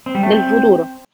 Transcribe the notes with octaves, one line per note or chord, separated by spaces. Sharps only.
C4
G3
A3
C4